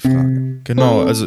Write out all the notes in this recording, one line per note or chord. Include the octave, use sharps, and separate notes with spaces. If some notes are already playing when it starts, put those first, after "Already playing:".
C3
C4 A4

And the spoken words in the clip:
Frage. Genau, also